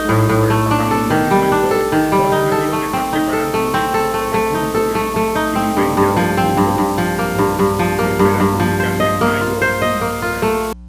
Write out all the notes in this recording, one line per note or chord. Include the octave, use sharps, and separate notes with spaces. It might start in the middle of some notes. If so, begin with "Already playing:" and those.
Already playing: A3 D#4
A2
A2
A3
D4
A4
D#3
G3
D4
A4
D#3
G3
D#4
A4
A3
C4
D#4
A4
A3
C4
A4
A3
A3
D#4
A4
A3
A3
D#4
C4
G2
G2
F3
C4
G2
G2
F3
A#3
G2
G2
F3
A#3
G2
G2
F3
C5
D#5
A#3
F4
C5
D#5
A#3
F4
A3